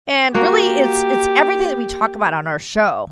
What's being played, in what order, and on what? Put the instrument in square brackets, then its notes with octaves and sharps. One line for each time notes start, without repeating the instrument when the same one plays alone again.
[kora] A#3 F#4 [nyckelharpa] G4